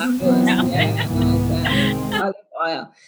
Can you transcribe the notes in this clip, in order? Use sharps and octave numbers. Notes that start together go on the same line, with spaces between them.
E3 F#3 B3 C4
A2 C3 D#3 G3
C2 G#2 D#3 E3 B3
C3 D#3 G#3 C4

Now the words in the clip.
Apples, yeah, and um, olive oil.